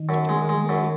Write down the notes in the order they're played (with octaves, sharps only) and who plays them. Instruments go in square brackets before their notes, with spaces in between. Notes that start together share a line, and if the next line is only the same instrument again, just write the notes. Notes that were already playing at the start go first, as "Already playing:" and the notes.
Already playing: [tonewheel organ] D#3
[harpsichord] F#2
G#3
G#3
F#2